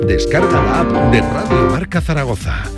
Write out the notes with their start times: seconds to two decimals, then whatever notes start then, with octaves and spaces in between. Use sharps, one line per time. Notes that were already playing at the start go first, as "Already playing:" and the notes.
Already playing: G3 D4 F4 A#4
0.38 C3 F3 C5 A#5 D6
0.53 D3
0.57 G2 C3
0.76 A#2
0.94 A#2 D3 C5 G5 A#5
1.50 C3 F3 C5 A#5 D6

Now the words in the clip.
Descarga la app de Radio Marca Zaragoza.